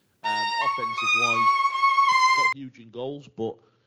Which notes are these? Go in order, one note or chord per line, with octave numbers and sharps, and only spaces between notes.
A#5
C#6
D#6
C#6
C#6
C6